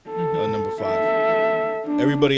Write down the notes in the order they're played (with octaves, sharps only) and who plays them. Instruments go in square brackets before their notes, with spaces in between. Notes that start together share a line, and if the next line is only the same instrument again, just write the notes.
[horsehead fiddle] A4
A4 E5
D4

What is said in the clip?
Mm-hmm. uh, number five. Everybody